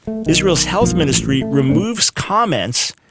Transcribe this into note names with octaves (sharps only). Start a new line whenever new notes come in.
A3
B1 D#3
B1 G2 F3 A#3
A1
A3
A#2 A3 C4 D4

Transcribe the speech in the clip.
Israel's health ministry removes comments